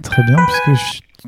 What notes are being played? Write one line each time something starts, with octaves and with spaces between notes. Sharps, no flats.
G5
B4
G#5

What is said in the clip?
très bien, puisque je-